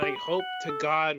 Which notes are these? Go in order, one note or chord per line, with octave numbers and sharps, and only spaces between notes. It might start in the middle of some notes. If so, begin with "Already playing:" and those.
G4
B5
F#5
A4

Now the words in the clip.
I hope to God